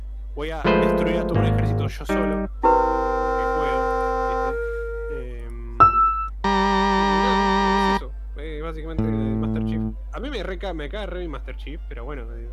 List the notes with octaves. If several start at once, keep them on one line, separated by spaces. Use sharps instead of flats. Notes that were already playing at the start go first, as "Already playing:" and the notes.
F3 G#3 A3 B4 C5
G#1 A#3
G3 D#4
C4 E4 G4 A#4 B4
E6
G3 A#5
A2